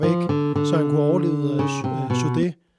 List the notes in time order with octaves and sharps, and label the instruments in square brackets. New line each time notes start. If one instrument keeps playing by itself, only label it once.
[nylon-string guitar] F3
D3
D3
C#3
C3
B2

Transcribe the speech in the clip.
væk, så han kunne overleve øh, øh Sudé